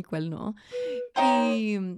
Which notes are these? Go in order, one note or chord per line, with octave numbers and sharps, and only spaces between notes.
B4
D#4 G4 C5 C#5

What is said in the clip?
y cuál no. Y